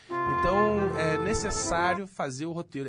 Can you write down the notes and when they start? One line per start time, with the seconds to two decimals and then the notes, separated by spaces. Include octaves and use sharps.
0.09 C3 F4
0.26 F1
0.42 F1
0.59 F1
0.76 E3 G4
0.92 E3 A4
1.09 E3
1.26 G1
1.42 C2 A4
1.54 A4
1.60 C4 E4
1.76 F4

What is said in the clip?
Então, é necessário fazer o roteiro.